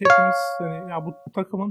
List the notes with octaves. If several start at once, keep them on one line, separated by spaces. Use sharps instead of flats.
C#5 F5